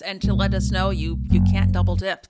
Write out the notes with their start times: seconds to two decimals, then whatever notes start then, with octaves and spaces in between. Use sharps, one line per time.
0.23 C2 A#2 G3
1.30 G1 F#2 F#3 A#3